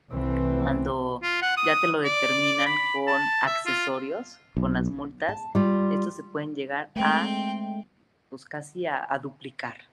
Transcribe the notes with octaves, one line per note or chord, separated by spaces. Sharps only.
C2 E3 A3 C4
F4
F#5
D#6
D5
B5
A5
E5
F4
B1
A5
G3 F4
G#3 A3 C4 G5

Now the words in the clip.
cuando ya te lo determinan con accesorios, con las multas, estos se pueden llegar a, pues casi a, duplicar,